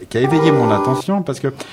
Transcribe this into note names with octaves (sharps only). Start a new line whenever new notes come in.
G4
A#4
B4
D4